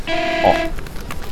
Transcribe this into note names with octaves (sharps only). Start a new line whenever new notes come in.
E4 F4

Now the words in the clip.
O,